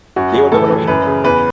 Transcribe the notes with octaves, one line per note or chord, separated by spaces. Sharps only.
F#2 F#4
C#3
A2 A4
E3
F#2 B4
C#3
E2 B4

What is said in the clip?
Y ahí volvemos a lo mismo.